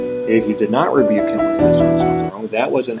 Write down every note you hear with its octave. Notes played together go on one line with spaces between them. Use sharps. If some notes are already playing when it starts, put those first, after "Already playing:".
Already playing: F#3 B3 D4 B4
B2 B3 D4
D4 D5
E4 E5
E4 E5
E2 B2 B3 D4 D5
E4 E5
F#4 F#5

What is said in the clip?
If you did not rebuke him when he was doing something wrong, that was an